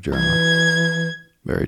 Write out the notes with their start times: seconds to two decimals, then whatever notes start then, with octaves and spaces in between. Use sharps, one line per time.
0.14 E3 G#6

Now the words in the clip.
journalist, very